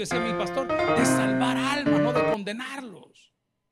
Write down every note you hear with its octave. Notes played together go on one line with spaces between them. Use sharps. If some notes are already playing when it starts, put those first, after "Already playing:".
F3 F4
D#4
F4
D#3 D#4
C3 C4
D3 D4
D#3 D#4